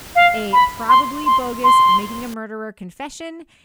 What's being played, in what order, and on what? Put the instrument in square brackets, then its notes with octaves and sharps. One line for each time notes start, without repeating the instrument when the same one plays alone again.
[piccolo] F5
B5
C6
C6
C6